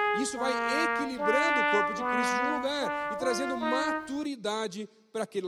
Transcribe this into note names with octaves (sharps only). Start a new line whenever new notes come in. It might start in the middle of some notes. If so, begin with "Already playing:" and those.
Already playing: G#4
A#3
D4
B3
D4
F4
D#4